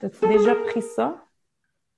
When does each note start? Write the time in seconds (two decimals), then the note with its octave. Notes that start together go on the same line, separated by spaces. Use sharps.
0.22 A4
0.34 G#4
0.45 A#4